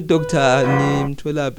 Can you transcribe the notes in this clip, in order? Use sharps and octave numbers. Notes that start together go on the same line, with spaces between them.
B4
F2 G#2 G3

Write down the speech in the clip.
doctor nimthola